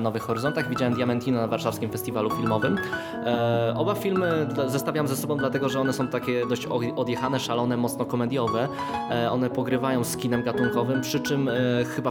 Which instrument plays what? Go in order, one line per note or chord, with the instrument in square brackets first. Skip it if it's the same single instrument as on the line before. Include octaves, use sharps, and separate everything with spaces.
[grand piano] C#6
D#6
E6
[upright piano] B3 [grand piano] F#6
[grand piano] F#6
[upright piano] E3
[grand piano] E6
[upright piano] G#2
[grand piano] D#6
[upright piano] F#4
B3
E3
G#2
F#4
B3
[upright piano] E3 [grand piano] C#6
[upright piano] G#2 [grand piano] E6
[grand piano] F#6
[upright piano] F#4 [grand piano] G#6
[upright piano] E4 [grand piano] F#6
[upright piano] A#3
A#2
A#2
E4
A#3
[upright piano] A#2 [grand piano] E6
[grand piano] F#6
E6
[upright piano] A#2
E4
A#3
A#2
A#2
[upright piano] B3 [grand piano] F#6
[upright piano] G#3 [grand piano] F#6
[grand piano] G#6
[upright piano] D#3
[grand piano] F#6
[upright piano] E4 [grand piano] E6
[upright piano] B3 [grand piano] D#6
[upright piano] G#3 [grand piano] C#6
[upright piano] D#3
E4
B3
[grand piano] A#5
[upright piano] G#3 [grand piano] B5
[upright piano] D#3
E4
C#4
A#3
E3
[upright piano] F#4 [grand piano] C#6
[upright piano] C#4
[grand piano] B5
[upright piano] A#3 [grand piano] G#5
[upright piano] E3
F#4
C#4
A#3
E3
F#4
[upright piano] B3 [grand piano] G#6
[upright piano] G#3 [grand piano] G#6
[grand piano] F#6
[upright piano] B2
[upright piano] D#4 [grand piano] F#6
[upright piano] B3
[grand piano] F#6
[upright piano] G#3
[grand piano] F#6
[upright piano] B2 [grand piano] G#6
[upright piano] D#4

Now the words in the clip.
Nowych Horyzontach, widziałem Diamantino na Warszawskim Festiwalu Filmowym. E, oba filmy zestawiam ze sobą dlatego, że one są takie dość odjechane, szalone, mocno komediowe. E, one pogrywają z kinem gatunkowym, przy czym e, chyba